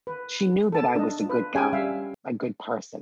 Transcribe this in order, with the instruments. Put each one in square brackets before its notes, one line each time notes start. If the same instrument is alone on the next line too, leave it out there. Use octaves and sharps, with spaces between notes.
[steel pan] B4
A4 A5
D4 D#5
F4 B4
C#4 G4 G#4 G5 G#5
G3 E5 F5